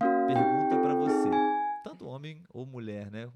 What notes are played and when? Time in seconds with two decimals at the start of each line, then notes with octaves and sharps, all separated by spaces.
0.01 A#3 C#4 F#4 F5
0.36 C4 D#4 G4 G5
0.71 C4 F4 A4
1.06 C4 D#4 G#4
1.32 G#5